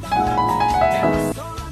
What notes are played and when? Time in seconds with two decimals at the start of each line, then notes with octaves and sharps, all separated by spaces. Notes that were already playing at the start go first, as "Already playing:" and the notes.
0.12 G#5
0.16 A#2 G#3 D#4 F#5
0.27 G#5
0.37 B5
0.49 A#5
0.60 G#5
0.74 F#5
0.81 E5
1.03 D#3 G#3 B3 D#4 E5